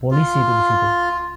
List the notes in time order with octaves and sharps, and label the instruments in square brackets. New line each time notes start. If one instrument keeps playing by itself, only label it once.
[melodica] F4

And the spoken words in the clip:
polisi itu di situ.